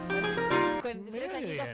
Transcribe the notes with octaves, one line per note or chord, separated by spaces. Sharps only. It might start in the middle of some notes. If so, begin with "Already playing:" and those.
Already playing: F3 C4 D#4
G4
G#4
A#4
G3 A#3 D#4 F4